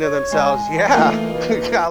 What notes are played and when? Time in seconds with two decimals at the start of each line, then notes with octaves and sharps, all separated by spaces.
0.03 C#5
0.32 G#3 G#5
0.64 E3
0.94 A3 A#3 D#4 F4
1.34 B4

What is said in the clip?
to themselves, yeah, we got